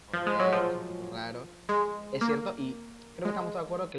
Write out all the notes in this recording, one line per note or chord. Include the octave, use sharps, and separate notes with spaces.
F3
G#3
F#3
F3
G#3
A#3
G#3